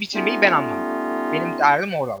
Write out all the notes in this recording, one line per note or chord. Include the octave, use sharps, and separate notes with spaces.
G3 A3 B3 C#4 D#4 F4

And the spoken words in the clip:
bitirmeyi ben anlamıyorum. Benim derdim orada